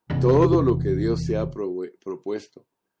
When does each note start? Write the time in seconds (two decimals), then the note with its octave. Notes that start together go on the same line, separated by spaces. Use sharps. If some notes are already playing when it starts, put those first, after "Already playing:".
0.10 F1 E2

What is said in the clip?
todo lo que Dios se ha propuesto.